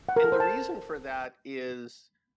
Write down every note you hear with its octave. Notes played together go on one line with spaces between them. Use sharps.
F#5
A#4
A4
C5
A5